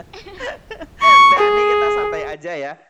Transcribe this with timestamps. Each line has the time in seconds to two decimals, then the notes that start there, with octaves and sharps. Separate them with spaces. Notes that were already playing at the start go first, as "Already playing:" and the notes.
1.02 C#6
1.39 G#4